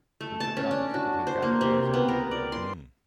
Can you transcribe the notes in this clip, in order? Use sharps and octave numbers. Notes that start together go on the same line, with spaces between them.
A3
A5
C#4
D4
F#4
C5
A#3
C3
B3
A#4
D5
C6